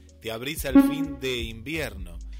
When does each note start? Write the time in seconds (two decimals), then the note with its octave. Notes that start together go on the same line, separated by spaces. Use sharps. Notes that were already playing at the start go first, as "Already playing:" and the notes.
0.75 C#4